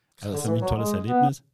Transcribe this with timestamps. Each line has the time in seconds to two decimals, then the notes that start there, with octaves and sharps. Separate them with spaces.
0.33 D3
0.47 E3
0.61 F#3
0.77 G#3
1.09 B3